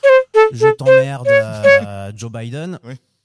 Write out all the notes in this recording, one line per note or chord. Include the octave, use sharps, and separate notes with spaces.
C#5
C5
A4
A4
C5
C#5
C#5